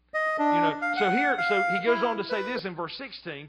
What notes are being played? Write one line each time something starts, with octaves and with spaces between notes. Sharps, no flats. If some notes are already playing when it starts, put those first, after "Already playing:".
D#5
D4
F5
F#5
F5
E4
B4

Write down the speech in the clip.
You know, so here, so he goes on to say this in verse 16.